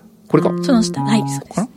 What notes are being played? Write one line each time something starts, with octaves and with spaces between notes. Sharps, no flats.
F3
C#3